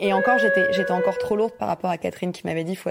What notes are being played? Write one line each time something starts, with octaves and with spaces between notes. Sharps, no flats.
B4
C5
C#5
B4
B4